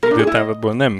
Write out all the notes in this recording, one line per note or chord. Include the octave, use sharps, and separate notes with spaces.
A#4
D4
G#4
E4
D#5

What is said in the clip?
időtávlatból nem